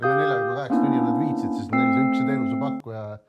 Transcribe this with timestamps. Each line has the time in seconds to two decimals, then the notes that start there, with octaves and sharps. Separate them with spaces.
0.02 G4 F5 D#6 G6
0.70 A#3 B3 C#4 D4 E4
1.72 A3 C4 E6 C7